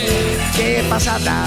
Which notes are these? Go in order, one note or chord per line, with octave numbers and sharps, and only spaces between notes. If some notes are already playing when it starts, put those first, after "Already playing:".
F3 A3 D4
D5 F5 F#5 G#5 A5
G2 E3 F3 A#4 E5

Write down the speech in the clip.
¿Qué pasada?